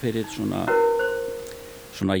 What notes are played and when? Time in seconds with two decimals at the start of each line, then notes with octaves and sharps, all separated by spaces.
0.24 D#4
0.67 C#4 E4 F#4 A#4 B4 C#5
0.99 C5 C6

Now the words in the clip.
fyrir svona svona